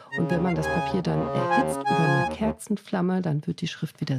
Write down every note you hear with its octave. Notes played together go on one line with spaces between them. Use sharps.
C#3 A#5
D#2 G#5
D#2 F5
C#3 G#5
D#2
D#2
C#3
F3
D#2 G#5
C#3
C#3 G#5
F3
D#2
D#2